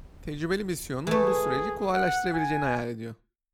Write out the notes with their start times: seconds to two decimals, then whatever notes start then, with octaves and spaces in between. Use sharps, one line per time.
1.07 E3 A3 G#4
1.94 F#5
2.34 G#5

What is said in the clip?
tecrübeli bir CEO'nun bu süreci kolaylaştırabileceğini hayal ediyor.